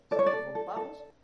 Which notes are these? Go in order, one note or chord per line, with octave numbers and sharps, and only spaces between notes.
A4 D5
C#5
D5
A4
A4
A4